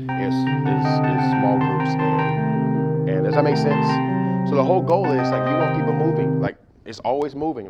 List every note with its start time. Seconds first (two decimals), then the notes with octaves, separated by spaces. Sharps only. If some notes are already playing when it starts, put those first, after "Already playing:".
Already playing: C3
0.09 C4 G5 A#5
0.28 C3
0.47 D3 G5 A#5
0.66 C4 F#5 A5
0.85 D3 D#5 G5
1.03 C3 F#5 A5
1.12 G5
1.18 F#5 A5
1.23 C4
1.33 G5 A#5
1.42 C3
1.61 D#3 A5 C6
1.80 C4 G5 A#5
1.99 D#3 A5 C6
2.18 C3 G5 A#5
2.37 A3
2.56 C3
2.75 D#3
2.95 C4
3.13 D#3
3.32 C3 F#5 A5
3.52 A3 G5 A#5
3.71 C3 A5 C6
3.89 C3 G5 A#5
4.08 F#3
4.27 C4
4.47 C3
4.66 C4
4.84 C3
5.04 C3 F#5 A5
5.19 D#5 G5
5.22 C4
5.32 C5 D#5
5.41 C3
5.46 D#5 G5
5.60 D#3 G5 A#5
5.80 A#3
5.99 D#3
6.17 C3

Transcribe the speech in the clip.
is is is small groups and and does that make sense? So the whole goal is like you want people moving. Like it's always moving.